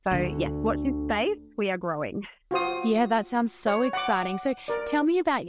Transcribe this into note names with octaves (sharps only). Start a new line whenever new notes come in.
D2 D3
F4 F#4 C5 D#6
C#5
F#5 D6
A#4 D5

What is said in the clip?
So, yes, watch this space. We are growing. Yeah, that sounds so exciting. So, tell me about.